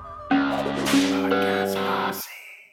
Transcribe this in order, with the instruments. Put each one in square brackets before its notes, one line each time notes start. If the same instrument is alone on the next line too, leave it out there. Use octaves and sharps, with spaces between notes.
[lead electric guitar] C#2 [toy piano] C#4
[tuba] G2 [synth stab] C#4
[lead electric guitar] G#4 F#5 [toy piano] B4
[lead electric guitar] F#3 C4